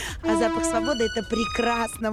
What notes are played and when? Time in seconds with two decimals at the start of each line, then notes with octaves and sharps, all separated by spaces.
0.23 E4
0.82 F#6
1.32 D#6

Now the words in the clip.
А запах свободы это прекрасно.